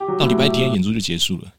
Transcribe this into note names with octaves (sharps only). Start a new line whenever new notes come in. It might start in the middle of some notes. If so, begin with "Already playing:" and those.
Already playing: G4
F#3
A2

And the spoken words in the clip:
到礼拜天演出就结束了。